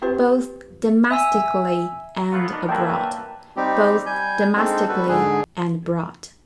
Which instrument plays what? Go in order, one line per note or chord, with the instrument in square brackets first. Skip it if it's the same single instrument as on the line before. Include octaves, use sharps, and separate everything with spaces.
[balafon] C4 F4 G4 B4 C5
[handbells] E5 G#5 E6
[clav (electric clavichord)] F#3 A3 F4 [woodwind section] B3
[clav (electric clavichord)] D4 A#4 [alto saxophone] D#4
[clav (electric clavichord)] A#2 D3 F#3 [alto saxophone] A#3 [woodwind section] B4 E5 [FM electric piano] G5 A5
[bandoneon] G3 C4 D#4 G4
G3 G#5 G6
G#3 C4 D4 D#4 A4
G3 F#4 A4 B4
G#2 D3 G#4